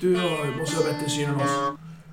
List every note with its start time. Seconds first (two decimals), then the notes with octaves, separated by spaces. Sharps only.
0.15 A3
0.68 D4
1.39 C#3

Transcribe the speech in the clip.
Du har, måste ha bättre syn än oss.